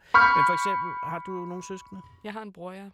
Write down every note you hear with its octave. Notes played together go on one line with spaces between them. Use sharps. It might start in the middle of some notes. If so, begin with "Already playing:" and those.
B5 C#6 F6 G6